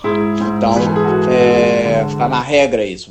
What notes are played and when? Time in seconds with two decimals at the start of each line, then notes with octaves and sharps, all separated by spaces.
0.04 G#2 E4 G#4
0.40 G#2
0.76 E3 B4
0.86 A4
0.96 G#4
1.04 F#4 A4
1.12 G#3
1.49 G#3
1.85 D3